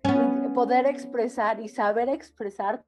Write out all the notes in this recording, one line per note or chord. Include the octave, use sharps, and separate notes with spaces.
B3 C#4